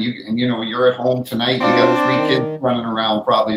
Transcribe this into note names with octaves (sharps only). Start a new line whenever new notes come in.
B2 C4 D4 F4 D5
D#3